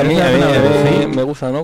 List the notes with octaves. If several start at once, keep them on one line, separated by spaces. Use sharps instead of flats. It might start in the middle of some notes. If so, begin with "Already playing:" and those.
Already playing: A#3
D#3
D#3
G#3 G#4 C#5
A#4
G#3 G#4
A#4
D#3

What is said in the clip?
A mí, a mí- a mí Sí. me gusta, ¿no?